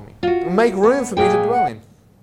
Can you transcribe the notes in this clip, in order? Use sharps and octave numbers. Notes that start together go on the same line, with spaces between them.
F4 F#4
B3
A#2 G#3 G#4 G5
F#5